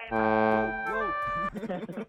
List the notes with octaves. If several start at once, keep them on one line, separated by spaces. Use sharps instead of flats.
A2 G5
A4
C5
D5